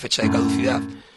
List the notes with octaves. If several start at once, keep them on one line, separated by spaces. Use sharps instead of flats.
F#2 A2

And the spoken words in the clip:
fecha de caducidad,